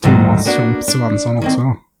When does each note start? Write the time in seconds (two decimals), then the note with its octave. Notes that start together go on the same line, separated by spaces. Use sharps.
0.04 D2 G#2 D#3 F#3
0.45 A#3 B3 D4 F#4
0.88 D4
1.41 D#3 A#3 C4